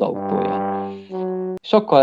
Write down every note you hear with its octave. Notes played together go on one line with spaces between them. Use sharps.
G2
F#3